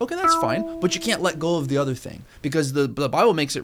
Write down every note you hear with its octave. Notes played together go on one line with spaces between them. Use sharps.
E4 E6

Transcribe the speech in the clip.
Okay, that's fine. But you can't let go of the other thing because the, the Bible makes it